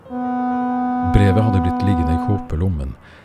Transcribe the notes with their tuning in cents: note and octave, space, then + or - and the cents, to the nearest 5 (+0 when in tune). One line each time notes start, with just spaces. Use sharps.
B3 +10